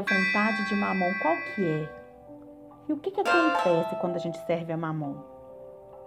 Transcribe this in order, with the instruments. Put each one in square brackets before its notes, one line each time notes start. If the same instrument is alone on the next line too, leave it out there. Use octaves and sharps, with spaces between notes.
[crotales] C#6 G6 G#6 B6 D7
[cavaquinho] C5 D5 F5
E5 A5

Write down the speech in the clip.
vontade de mamon qual que é? E o que, que acontece quando a gente serve a mamon?